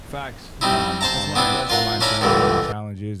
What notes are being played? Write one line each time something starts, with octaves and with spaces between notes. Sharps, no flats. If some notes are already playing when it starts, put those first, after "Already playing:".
G3 C4 D#4 E4
C5 A5 A#5
B3 C4 D4 E4
F4 A#4 F#5
C#4 D4 E4 C#5 A#5 B5
C#2 G2 A#2 D3 E3